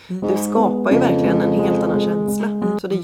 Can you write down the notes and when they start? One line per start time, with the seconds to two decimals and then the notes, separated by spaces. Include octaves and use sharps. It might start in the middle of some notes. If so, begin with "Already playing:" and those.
0.22 G#2 G#3
0.56 B3
0.91 F2 C#3
1.25 G#3
1.59 G#3
1.94 G#3
2.28 G#3
2.62 G#3